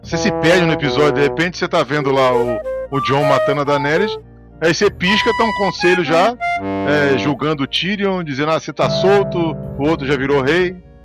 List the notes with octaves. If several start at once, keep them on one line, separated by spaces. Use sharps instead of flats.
E3
B2
G4
A#4
D#5
C5
D6
D#5
A5
A4
B5
G#5
C4
F5
G2
C2 D3 E5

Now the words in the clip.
Você se perde no episódio, de repente você tá vendo lá o, o John matando a Daenerys, aí você pisca, tá um conselho já, é, julgando o Tyrion, dizendo, ah, você tá solto, o outro já virou rei.